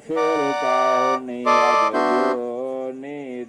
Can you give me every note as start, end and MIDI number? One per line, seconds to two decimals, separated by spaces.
0.16 1.15 74
0.16 1.15 78
0.16 1.15 82
0.16 1.15 86
1.46 1.88 69
1.46 1.88 74
1.46 1.88 75
1.46 1.88 84
1.46 1.88 86
1.93 2.32 59
1.93 2.32 62
1.93 2.32 66
1.93 2.32 76
1.93 2.32 84
1.93 2.32 91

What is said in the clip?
fil kauni yabduni